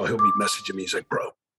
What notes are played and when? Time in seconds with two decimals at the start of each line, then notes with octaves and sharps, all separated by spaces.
0.19 D6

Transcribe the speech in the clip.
while he'll be messaging me. He's like, "Bro,